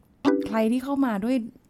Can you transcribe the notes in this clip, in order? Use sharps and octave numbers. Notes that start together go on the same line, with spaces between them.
C#4 D4 E4 G4 B4